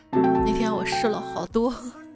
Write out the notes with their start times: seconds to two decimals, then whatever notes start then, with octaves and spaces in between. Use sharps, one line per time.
0.13 C3 F#3 A3 A5
0.24 G5
0.35 A5
0.92 G5